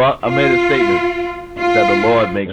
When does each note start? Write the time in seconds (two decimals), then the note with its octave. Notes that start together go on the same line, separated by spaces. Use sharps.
0.25 F4
1.60 F4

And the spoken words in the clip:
I, I made a statement that the Lord makes